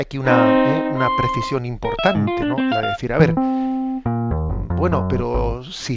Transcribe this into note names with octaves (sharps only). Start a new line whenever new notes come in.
C4 D#4
C6
A#4
E5
G#2
F4
D4
C4
F5
F5
E3
C4
A#2
D#2
F#1
F2
F#2
G#1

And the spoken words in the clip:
aquí una, ¿eh? una precisión importante, ¿no? La de decir, a ver, mm, bueno, pero si